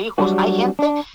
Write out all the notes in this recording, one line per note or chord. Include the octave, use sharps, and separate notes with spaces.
F#3 G3 D4 F#4
D4